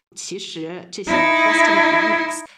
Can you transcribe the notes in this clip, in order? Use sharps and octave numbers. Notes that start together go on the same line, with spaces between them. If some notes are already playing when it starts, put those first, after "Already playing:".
D#4 E4